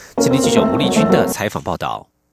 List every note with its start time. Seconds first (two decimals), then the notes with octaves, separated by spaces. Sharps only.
0.18 A#3 C#4
0.31 C4
0.44 A#3
0.56 A3 C4
0.83 F#3 A#3
0.96 A3 C4
1.10 F#3 A#3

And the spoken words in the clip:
今天记者吴丽君的采访报道。